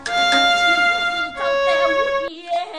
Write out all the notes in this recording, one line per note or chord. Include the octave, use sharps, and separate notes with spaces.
F5
C#5